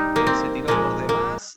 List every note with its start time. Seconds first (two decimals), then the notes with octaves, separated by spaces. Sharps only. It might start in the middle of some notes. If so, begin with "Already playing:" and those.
Already playing: G3 D#4
0.16 A#3
0.27 C4
0.68 A#2 F3 G#3 A#3
1.09 A#3